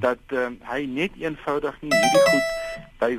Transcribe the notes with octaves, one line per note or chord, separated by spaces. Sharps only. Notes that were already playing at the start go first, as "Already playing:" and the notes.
E5
G5
C#5
E5